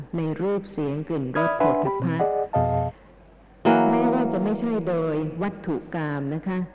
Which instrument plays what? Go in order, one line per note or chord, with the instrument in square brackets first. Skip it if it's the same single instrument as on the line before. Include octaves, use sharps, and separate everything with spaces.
[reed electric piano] D5 E5 B5 D#6 F6 G#6
D4 B4 E5 F#5 G#5 C6
G4 B5
B2 C4
G#4 D5 D#5 F#5
F2 B2 G#4 D#5 F5 A5
[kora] E3 F#3 A#3 B4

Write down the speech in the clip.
ในรูปเสียงกลิ่นรสโผฏฐัพพะแม้ว่าจะไม่ใช่โดยวัตถุกรรมนะคะ